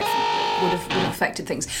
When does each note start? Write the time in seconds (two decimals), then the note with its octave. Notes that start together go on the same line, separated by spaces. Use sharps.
0.01 G#4 A#4
0.91 A#2 C#3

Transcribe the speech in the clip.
definitely would have would have affected things.